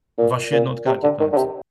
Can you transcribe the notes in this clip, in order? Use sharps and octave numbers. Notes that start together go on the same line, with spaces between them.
A#2
A#2
C3
D3
D#3
D3
C3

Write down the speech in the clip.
vaše jednotka, ať je to nevím,